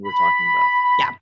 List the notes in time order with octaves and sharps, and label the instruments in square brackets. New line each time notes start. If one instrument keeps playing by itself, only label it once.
[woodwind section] B5